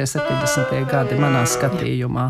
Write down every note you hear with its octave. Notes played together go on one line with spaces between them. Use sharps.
D4
E4
D4
C4
B3
G#3
E3
B2
B2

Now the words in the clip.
un 70. gadi manā skatījumā.